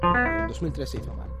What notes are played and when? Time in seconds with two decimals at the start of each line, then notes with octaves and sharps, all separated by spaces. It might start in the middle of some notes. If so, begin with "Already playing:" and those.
0.03 F3
0.14 B3
0.26 E4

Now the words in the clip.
En 2003 se hizo mal.